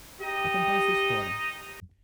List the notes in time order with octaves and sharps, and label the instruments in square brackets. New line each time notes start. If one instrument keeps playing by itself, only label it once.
[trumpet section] D#4 D#5 [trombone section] G4